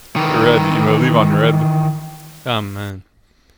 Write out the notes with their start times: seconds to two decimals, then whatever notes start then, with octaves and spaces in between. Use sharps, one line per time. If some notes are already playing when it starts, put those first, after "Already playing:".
0.16 D#3 E3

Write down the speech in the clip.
Red, il me leave on Red. Ah, man.